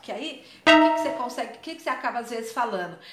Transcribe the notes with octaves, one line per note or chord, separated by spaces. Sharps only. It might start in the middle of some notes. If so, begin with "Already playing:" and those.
D#4 E5 A#5